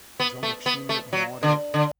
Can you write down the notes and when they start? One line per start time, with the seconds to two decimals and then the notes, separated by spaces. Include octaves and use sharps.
0.20 B3
0.43 A3
0.66 B3
0.89 A3
1.13 F#3
1.43 D3
1.74 D3